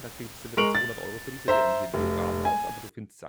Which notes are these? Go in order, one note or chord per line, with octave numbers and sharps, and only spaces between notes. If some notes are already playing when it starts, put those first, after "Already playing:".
G#3 A#4 C#6 D7 F7 F#7
A6
C5 E5 A#5
F1
G#5